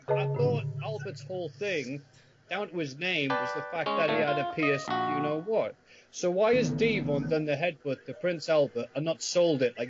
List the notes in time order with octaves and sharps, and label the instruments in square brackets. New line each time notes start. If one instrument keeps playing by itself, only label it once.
[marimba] C#3 G#4 B4 D#5 A5
A2 D3
[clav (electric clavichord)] B4 D5 G5 A5
G#3 C#4
A#2 A3
F4
D#5
A#1 F#4
[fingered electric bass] A1 D#3 B3